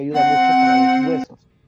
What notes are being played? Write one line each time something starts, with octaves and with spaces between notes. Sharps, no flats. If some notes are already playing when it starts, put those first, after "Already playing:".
C4 F#5